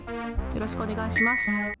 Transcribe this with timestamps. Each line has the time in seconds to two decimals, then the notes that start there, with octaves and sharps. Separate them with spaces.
0.07 A#3
0.38 C2
0.61 F2
1.16 A#6 B6 C#7
1.47 G#3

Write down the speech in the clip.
よろしくお願いします。